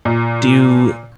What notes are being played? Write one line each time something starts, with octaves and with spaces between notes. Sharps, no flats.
A#2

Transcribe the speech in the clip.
do